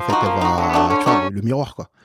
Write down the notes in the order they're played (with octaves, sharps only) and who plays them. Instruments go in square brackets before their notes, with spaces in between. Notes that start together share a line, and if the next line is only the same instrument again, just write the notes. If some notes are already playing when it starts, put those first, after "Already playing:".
Already playing: [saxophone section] F3
[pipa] D#4 F#4
A#3
D#4 F#4
[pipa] D3 [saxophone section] F#3
[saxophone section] B3
[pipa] F#3 A3 D4
[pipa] D3 [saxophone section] C#4
[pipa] F#3 A3 D4 [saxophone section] C#4